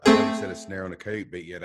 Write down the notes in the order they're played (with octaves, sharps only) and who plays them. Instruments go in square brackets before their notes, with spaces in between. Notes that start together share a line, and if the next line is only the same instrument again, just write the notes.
[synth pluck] A3 C4 G#4